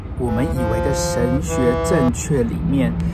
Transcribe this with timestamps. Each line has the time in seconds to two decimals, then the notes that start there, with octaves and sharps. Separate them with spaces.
0.24 E3
0.54 F3
1.47 E3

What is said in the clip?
我们以为的神学正确里面，